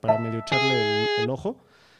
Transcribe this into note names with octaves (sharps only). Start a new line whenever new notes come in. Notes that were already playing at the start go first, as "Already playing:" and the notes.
E5 A5
G#4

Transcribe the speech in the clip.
para medio echarle el, el ojo.